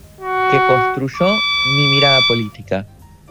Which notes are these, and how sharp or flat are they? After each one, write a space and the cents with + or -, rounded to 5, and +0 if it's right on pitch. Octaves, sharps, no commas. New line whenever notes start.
F#4 +15
D6 -30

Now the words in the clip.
que construyó mi mirada política?